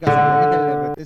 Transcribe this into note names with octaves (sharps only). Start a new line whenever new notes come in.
D3